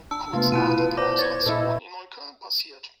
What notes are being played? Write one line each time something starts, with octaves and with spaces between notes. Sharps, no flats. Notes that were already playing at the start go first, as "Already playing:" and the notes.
D4 A5 E6
C3 A3 B3 F4 B4
B2 B3 E4 F4 A5 D#7
C5 D5 D6 G6 A#6
B4 C#5 A6
A#2 E4 A4 D#5